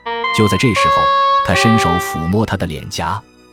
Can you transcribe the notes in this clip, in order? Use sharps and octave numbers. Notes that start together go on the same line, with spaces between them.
A#3
C6
C#5
G4